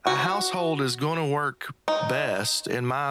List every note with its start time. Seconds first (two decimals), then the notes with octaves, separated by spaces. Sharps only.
0.07 F#4
1.88 D#4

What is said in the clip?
a household is going to work best, in my